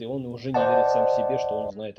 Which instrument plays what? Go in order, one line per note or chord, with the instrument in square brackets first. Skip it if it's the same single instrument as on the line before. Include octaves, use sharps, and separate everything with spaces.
[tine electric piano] C5 D5 D#5 F#5 A5